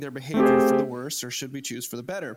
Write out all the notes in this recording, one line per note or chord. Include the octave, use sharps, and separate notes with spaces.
A3 C4 G4 G#4 C5